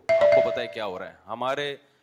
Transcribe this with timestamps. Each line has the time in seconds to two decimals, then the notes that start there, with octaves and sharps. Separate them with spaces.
0.09 E5
0.21 D5
0.32 E5